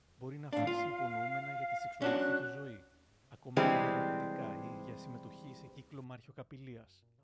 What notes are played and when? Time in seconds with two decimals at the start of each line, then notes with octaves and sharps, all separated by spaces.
0.53 A2 D4 F5
0.67 F4
2.02 C#4 D4 F#4 F#6
3.56 C3 E3 G3 G#3 C4